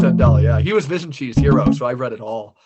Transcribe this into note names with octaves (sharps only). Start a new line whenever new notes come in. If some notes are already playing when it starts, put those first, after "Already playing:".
Already playing: F3 A3
F2 C#3
D2 D3 A3 C#4
A#3 D4
A3 C#4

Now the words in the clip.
Stendhal. Yeah, he was Vizinczey's hero, so I've read it all.